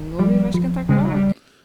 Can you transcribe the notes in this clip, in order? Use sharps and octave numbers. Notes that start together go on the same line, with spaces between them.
F3 G3
F3
C#3 G#3
G3
F#3
G3